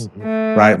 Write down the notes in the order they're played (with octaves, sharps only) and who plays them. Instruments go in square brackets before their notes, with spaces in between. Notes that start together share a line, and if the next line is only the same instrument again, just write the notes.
[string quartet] A3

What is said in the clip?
Mm-hmm. Right?